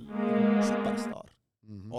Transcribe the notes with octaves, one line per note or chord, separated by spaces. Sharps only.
G#3 A#3 B3